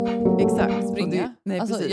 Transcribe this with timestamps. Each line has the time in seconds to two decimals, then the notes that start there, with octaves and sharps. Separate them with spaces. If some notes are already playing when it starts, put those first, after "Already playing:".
Already playing: G3 A#3
0.20 A#3
0.25 F#3 A3
0.41 F#3 A3
0.56 G3 A#3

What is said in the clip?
Exakt. springa. Det- nej, alltså, precis.